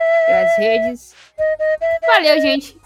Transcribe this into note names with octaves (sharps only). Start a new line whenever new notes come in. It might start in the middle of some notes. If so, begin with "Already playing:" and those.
Already playing: E5
D#5
D#5
E5
E5
D#5